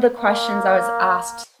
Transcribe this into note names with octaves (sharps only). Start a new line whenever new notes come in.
A#3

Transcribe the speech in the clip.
the questions I was asked